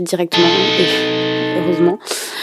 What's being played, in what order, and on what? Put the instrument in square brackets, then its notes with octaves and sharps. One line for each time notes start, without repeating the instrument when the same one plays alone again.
[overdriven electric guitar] D#4 A4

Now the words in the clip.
directement et heureusement.